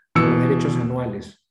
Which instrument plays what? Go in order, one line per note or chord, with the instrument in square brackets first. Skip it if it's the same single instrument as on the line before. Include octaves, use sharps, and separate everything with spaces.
[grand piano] B2 E3 E6 C#7